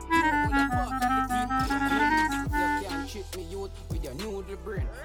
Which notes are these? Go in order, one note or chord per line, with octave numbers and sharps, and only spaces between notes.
E4
D#4
D4
C#4
B3
C4
B3
C4
B3
C4
C#4
C#4
C#4
D4
D#4
C#4
D4
C#4